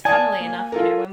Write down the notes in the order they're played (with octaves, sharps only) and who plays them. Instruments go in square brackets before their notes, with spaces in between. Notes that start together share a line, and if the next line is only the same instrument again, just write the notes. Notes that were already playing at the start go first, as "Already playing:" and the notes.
[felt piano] D5 A5 D#6 [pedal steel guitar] G#5
[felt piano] A#3
F4 A4 A#4